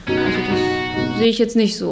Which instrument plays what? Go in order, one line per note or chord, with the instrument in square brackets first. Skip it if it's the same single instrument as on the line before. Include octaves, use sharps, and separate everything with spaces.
[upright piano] B2 F#3 D#4 [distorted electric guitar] C#4
[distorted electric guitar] B3
G#3
B3
[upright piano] B2 F#3 D#4 [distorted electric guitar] F#4
[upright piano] B2 F#3 D#4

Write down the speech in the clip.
Also das sehe ich jetzt nicht so.